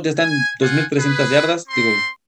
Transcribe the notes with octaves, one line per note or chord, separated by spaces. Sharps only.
G#5
F4 F#5 G#5
G#4 B4
C4 C6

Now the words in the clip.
Ya están 2.300 yardas, digo,